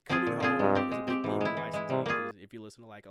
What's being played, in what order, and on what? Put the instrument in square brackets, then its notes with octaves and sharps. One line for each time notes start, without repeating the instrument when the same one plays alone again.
[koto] F3 C4 F4 G#4
A#2
F3 C4 F4 G#4
[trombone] G2 [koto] G#3
[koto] C4 G4
G#3
C4 G4
[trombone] G#2 [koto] E3
[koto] G#3 E4
E3
G#3 E4
[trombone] C3 [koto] G3
[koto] A#3 F4 G#4